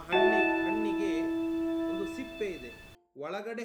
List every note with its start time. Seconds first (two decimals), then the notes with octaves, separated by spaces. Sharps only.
0.12 E4 F#4 D#5 E5 A5